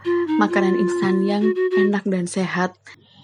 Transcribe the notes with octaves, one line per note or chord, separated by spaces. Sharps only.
F4
D#4
F4
F#4
F#4
F#4